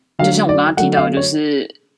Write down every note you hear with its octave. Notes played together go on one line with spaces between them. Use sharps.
D3 F#3 A3 F5
D5
D3 F#3 A3 F#5
F5
C#5